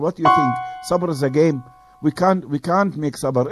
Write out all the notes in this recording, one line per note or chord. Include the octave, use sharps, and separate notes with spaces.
F#5 C6 C#6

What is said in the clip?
What do you think? Sabr is a game. We can't, we can't make sabr.